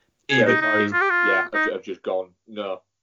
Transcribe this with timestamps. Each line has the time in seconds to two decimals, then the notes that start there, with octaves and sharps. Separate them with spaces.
0.31 G#4
0.47 D#4
0.62 D#4
0.93 F4
1.01 G4
1.10 F4
1.55 D#4